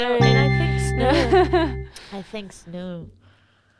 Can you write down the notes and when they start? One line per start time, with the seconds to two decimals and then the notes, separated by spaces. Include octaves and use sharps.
0.20 C2 G4 A6 C7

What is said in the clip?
and I think snow. I think snow.